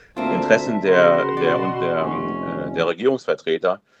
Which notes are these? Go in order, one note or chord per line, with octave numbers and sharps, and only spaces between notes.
D2 A#3 C4 F4 E5 A5
C#3 F#4 A#4 B5 C6
B2 D5
F1 C#4